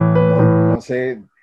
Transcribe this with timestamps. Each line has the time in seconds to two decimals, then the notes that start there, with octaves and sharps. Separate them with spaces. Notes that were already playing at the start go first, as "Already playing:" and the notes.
Already playing: A2 E3
0.15 B4
0.39 A2 E3